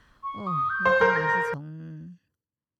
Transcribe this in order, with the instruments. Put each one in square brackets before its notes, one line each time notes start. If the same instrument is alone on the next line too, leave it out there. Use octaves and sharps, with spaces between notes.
[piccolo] C#6
D#6
G6
[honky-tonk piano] C5
A#4
[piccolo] A#6